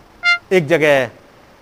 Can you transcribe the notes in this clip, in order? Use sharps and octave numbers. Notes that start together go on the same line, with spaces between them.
F5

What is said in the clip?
एक जगह